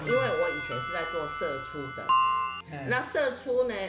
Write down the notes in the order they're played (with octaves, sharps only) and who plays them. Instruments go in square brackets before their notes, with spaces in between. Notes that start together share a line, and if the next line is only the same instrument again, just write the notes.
[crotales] D6 F#6 C7
E6
[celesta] C6 [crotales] D6 F7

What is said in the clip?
嗯、因为我以前是在做社出的。那射出呢？